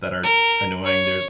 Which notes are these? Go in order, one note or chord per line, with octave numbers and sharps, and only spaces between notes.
A#4
C#5